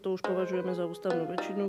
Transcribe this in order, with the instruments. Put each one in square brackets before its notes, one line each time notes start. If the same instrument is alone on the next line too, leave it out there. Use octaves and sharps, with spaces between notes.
[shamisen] G#3 [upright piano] C5
[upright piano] C5
B4
G#4
[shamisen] B3 [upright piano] F4
[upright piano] F4
[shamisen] G3 [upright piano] D#4